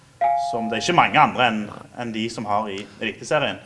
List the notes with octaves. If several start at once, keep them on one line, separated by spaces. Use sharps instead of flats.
F5 G#5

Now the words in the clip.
som det er ikke mange andre enn en de som har i Eliteserien.